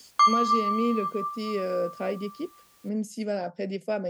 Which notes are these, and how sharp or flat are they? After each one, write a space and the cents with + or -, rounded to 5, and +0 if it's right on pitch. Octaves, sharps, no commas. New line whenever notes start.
D6 +0